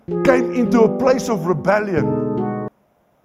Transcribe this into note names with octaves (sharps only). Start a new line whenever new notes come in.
F3 G#4
G3 B3
B2 D3 G#3 D#4 A4
G#3 F#4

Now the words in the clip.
came into a place of rebellion.